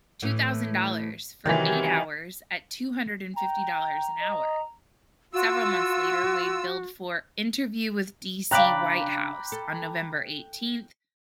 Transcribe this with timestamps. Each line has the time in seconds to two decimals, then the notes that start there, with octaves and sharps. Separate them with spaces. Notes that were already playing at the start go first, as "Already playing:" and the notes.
0.22 A2 E3
1.46 C3 D#3 E3 F#3
3.36 G5 A#5
4.21 D#5
5.33 F4 F#4 E6
8.51 C#3 D4 F5 G5 A#5 B5 D6 F#6
9.52 A4